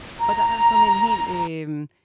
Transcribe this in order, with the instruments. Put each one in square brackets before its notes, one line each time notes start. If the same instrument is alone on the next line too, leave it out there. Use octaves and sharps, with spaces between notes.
[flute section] A#5